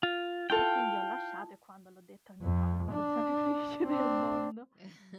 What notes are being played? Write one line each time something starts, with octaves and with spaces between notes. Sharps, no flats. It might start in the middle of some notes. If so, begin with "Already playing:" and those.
F4
E4 F4 A4 F5 G5
F2
D4
C4 D4